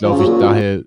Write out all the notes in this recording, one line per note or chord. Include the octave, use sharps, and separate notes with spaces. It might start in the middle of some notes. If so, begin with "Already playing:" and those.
F3
C#3
F#3
A#2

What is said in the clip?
laufe ich daher